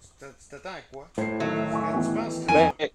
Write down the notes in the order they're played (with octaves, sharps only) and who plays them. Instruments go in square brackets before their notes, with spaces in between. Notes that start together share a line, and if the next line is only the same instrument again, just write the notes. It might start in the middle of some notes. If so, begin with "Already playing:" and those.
[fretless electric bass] A2 [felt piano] C5 C7
[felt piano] D#3 A3 [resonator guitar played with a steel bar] F#3 [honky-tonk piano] E5
[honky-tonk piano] E5 G#5 C#6
E3 B3 G4
[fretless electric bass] F2 [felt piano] A#4 D7 [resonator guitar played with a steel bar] G#5